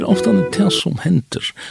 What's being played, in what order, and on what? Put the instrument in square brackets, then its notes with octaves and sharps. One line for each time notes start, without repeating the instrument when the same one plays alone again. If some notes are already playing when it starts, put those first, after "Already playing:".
Already playing: [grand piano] F#2 E3
[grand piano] F#4 [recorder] B4
[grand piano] B3
[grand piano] E3 [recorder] A4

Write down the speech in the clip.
er ofte det som henter